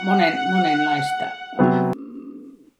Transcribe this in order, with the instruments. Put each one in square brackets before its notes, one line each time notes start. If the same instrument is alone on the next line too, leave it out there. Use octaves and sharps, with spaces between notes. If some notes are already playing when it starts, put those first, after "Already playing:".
Already playing: [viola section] F#5
[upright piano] C3 F#3 B3